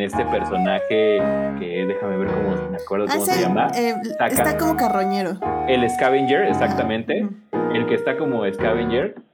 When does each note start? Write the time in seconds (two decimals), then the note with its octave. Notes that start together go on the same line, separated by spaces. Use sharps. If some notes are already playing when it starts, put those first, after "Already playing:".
0.13 D#2 D#3 A#3 F4 G#5
0.26 G#5
0.39 G#5
0.53 F#5
0.65 D#5
0.78 C#5
0.91 D#5
1.19 C#2 C#3 G#3
1.72 B4
2.25 D#2 D#3 F#3
3.30 C#3 F3 B3 F#5
3.43 F#5
3.57 G#5
3.69 F#5
3.83 F#5
4.09 D#5
4.35 D#2 D#3 G#3 D#4 F5
4.49 D#5
4.62 F5
4.76 F#5
5.41 D#2 D#3 A#3 F4 G#4 F#5
6.47 F#2 C#3 G#3 D#4 G#4
7.53 A#2 F3 B3 D#4 G#4 A#4
8.59 D#2 D#3 F#3 B3 F#4